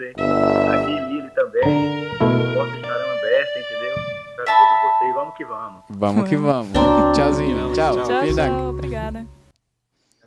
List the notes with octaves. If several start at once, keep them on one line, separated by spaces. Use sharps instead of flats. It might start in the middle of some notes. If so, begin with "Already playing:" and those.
G1 E5
D3 A#4 A#5
B2 A3 E4
D5
E5 A5 B5
C#2 C4 D4 F#4 C#5 A#5 C6
C#2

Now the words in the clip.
hein? Aqui Lille também. As portas estarão abertas, entendeu? Espero todos vocês. Vamos que vamos. Vamos que vamos. Tchauzinho. Tchau. Ciao, Vielen Dank. ciao, obrigada. Um